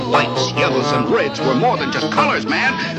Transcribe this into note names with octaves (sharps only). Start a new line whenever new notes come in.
D3
C3
D3
C3
D3
D#3
D#3
D3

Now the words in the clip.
Whites, yellows, and reds were more than just colors, man.